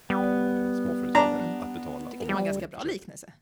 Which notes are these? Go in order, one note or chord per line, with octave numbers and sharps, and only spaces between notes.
G3 B3
D4 A#5
G3